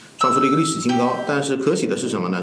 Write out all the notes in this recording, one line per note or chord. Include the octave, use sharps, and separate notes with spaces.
E6
G4